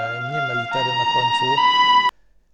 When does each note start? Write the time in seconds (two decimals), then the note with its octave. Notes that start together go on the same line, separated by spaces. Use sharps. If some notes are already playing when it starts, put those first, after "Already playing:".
Already playing: F5
0.32 F5
0.74 A#5
1.58 B5